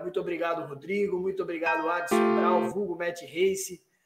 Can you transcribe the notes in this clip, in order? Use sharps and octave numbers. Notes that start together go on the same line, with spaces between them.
A#5 G6 D#7
A3 F4 G4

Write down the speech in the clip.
Muito obrigado, Rodrigo. Muito obrigado, Adson Brau, vulgo Matt Race.